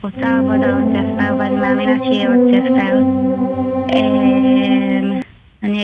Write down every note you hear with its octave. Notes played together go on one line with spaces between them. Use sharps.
G2 C4
A3
C4
B3
C4
G2 C4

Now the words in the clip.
רוצה לעבוד על עוד ספר, ואני מאמינה שיהיה עוד ספר. אני